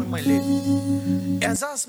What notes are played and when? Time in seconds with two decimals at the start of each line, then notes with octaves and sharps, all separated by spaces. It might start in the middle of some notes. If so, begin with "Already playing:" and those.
Already playing: G#2 B3
0.26 F#3 C#4
0.66 G#2 C#4
1.06 F#3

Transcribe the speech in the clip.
in mein Leben. Er saß